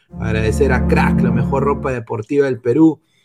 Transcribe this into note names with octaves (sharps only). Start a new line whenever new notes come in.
D2 C#3 F3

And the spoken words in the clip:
Agradecer a Crack, la mejor ropa deportiva del Perú.